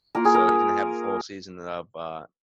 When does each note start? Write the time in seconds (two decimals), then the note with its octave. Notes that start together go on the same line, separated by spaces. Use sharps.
0.15 A#3 F4 A#4
0.25 G#4
0.34 A#4